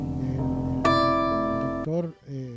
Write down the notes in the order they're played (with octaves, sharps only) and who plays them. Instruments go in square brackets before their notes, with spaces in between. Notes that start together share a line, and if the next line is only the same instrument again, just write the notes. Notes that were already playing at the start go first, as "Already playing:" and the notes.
Already playing: [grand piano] F1 E2 D3
F1
[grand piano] E4 [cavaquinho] D5
[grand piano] A3